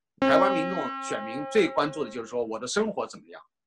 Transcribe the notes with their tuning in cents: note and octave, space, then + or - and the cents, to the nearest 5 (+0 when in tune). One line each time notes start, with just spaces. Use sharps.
C4 +45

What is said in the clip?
台湾民众选民最关注的就是说我的生活怎么样？